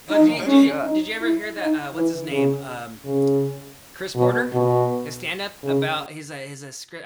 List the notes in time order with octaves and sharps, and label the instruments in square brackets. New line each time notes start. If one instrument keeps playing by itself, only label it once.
[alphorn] D#4
C#4
D#4
E4
D#4
E3
C#3
C#3
B2
B2
C#3